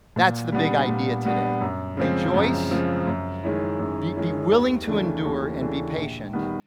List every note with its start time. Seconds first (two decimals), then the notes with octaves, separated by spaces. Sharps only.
0.16 A#2
0.52 G3 B3 D4
0.89 A#2
1.25 G3 B3 D4
1.61 F#2
1.97 C#3 F3 G#3 C4
2.34 F#2
2.71 C#3 F3 G#3 C4
3.07 F#2
3.44 D#3 G#3 C#4 E4
3.79 F#2
4.15 D#3 G#3 C#4 E4
4.51 D#2
4.88 C#3 E3 A3 D4
5.25 D#2
5.61 C#3 E3 A3 D4
5.98 A#1
6.33 D#3 G3 B3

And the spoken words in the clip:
That's the big idea today. Rejoice be, be willing to endure and be patient